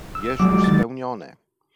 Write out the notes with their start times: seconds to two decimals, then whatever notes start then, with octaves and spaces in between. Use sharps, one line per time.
0.15 E6
0.40 F#3 G#3 D6
0.64 D#3 A6